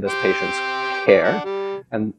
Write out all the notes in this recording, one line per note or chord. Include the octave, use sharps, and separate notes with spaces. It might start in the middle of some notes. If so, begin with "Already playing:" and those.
G4 G5 C6
D5
D4 F#5
G3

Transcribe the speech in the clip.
this patient's care. And